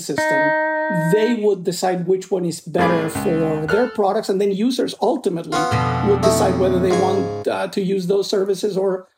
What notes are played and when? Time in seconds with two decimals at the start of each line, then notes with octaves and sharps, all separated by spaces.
0.18 D#4
2.78 C2 A2 G#4 B5 D6
3.15 C#2
3.68 A4 F6 F#6
5.52 B3 C#4 F4
5.71 F2 B2 D3
6.23 A3 D#4 E4
6.91 G#2 C#3 G#5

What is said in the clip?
system, they would decide which one is better for their products. And then users ultimately would decide whether they want uh, to use those services or